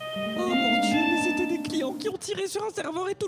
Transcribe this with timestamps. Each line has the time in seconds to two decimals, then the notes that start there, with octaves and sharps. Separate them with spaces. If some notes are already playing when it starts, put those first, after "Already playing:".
Already playing: D#5
0.16 G3
0.26 A3
0.37 A#3
0.48 C4 F5
0.66 D#4
0.70 D4
0.93 D4 A5
1.08 D#4